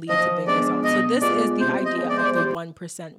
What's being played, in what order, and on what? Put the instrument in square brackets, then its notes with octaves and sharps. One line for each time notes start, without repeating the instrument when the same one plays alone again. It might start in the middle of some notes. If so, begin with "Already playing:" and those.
[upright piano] F3 [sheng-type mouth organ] D#5
[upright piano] G#3 B3 D4 [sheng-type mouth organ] D5
[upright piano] B2 [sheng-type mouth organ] D#5
[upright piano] G#3 B3 F4 [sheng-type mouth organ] D5
[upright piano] C3 [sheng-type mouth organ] C5
[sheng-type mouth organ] D#5
[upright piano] F3 G#3 B3
[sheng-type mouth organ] D5
C5
D5
[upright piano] G3 [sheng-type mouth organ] C5